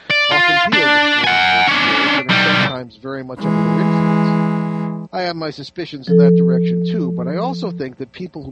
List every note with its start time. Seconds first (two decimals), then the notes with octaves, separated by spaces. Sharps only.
0.11 D5
0.31 F4
0.73 D4
1.24 F#5 G#5
1.68 C#4 D4
2.29 B1 G3
3.40 E3 G#3
6.07 F3 A4